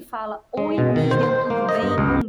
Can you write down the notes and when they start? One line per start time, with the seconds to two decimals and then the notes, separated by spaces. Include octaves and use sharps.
0.57 G#3
0.78 B2
0.96 D#3
1.11 C5
1.23 C5
1.50 A#3
1.69 D#5
1.83 G2
1.98 C#2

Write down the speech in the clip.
fala: Oi, Miriam, tudo bem? Bom